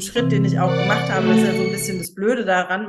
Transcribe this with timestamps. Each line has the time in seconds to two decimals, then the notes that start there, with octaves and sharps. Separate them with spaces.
0.16 C3 E3 C4
0.64 A#4 C5 D5 F#5 D6
1.09 A3 F#4 A4
1.40 A4 C#7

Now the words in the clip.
Schritt, den ich auch gemacht habe. Das ist ja so ein bisschen das Blöde daran.